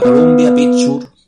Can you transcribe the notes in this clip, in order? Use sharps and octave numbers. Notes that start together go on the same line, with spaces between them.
B3 B4